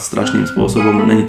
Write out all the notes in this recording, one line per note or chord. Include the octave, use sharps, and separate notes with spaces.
C4 F6 F#6
A1 B2 G3
F5 G#5 B5 D#6 C#7 D#7
A3 A#3 A4 B5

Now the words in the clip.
strašným spôsobom, není